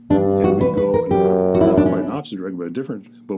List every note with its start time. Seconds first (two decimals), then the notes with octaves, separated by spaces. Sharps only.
0.10 G2 D4
0.44 F#4
0.61 B4
0.77 B4
0.94 A#4
1.10 F#2 G4
1.54 F#4
1.61 E4
1.77 D4
1.86 C#4